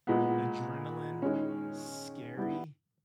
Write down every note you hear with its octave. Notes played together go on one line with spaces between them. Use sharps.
A#2 G#3 B3
D#3 G#3 C#4
G3 B3 E4